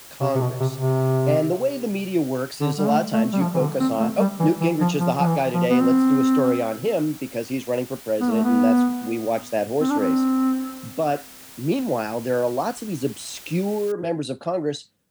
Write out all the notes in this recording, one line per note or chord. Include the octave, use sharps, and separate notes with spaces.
C3
C3
B2
C3
C3
D3
G3
A3
A3
G3
F3
E3
D3
C4
A3
G3
E3
E3
F3
F3
F3
E3
F3
B3
C4
B3
A3
B3
C4
D4
C4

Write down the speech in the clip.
Congress. And the way the media works is a lot of times you focus on, oh, Newt Gingrich is the hot guy today. Let's do a story on him because he's running for president, and that's we watch that horse race. But meanwhile, there are lots of these obscure members of Congress